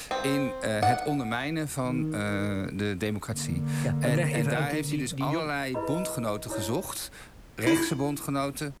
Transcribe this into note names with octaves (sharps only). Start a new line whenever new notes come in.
C4
F#5
D#3
D3 A#3
E4 B4 D#5 B5
D#4 E4 C#5
E4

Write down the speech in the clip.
in het ondermijnen van de democratie. en, en daar heeft hij dus allerlei bondgenoten gezocht rechtse bondgenoten,